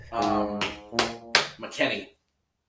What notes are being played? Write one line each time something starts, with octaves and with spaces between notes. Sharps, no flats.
G#2
A#2